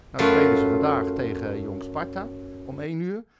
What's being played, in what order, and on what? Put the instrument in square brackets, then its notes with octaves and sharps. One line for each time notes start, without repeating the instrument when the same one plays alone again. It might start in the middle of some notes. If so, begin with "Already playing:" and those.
[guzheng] F#2 A3 F4 B4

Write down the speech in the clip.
Nou spelen ze vandaag tegen Jong Sparta om 1 uur.